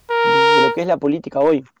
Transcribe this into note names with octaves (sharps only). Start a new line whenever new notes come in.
A#4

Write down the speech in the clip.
de, lo que es la política hoy.